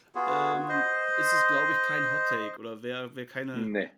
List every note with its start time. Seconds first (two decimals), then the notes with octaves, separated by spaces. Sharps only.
0.15 B3 F4 F#4 G#4
0.69 C5 D#5